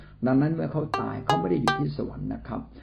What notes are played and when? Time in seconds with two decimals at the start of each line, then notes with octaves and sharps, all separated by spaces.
0.94 G4
1.29 G#4
1.67 G4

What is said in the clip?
ดังนั้นเมื่อเขาตายเขาไม่ได้อยู่ที่สวรรค์นะครับ